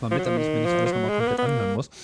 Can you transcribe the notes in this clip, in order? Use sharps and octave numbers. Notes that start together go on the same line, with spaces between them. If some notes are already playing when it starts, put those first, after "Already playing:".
F3
F#3
F3
D#3
F3
F3
F#3
G#3
A#3
B3
B3
A#3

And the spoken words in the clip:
mal mit, damit ich mir nicht alles nochmal komplett anhören muss.